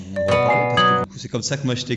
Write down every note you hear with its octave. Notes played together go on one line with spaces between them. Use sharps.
D5
B2 B3 D5
G#5 C7
F#3 D#6 G#6 F#7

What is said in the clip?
on va en parler parce que du coup, c'est comme ça que moi je t'ai